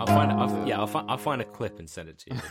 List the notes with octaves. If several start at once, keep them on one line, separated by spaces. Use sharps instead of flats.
G#2 F4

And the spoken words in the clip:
I'll find. we'll I'll, yeah, I'll find. I'll find a clip and send it to you.